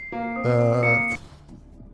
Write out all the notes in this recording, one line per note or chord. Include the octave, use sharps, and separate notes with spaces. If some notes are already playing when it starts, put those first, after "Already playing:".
Already playing: C7
A#3
C4 D#6
C4
A#3 C#7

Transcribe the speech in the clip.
Eh,